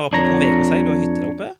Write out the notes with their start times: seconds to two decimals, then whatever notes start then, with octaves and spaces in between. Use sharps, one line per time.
0.13 F2 D4 C#5 A#5